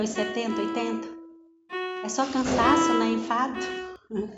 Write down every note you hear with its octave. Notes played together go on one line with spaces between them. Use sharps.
F#4
E4
F#4
E4
F#4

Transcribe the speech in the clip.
os 70, 80? É só cansaço, né? Enfado.